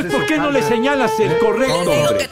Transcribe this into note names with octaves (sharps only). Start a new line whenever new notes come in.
G#4
A4
A4
A#4
C5
D5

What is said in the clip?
Entonces, ¿por qué no le señalas el correcto, hombre?